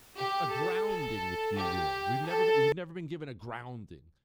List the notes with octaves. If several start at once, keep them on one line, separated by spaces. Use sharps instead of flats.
G4
A4
A4
G4
A4